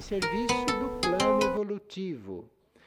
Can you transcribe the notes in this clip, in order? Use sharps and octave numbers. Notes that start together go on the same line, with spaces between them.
A#4
B3
A4
G#4
C4
B4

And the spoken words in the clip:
serviço do plano evolutivo.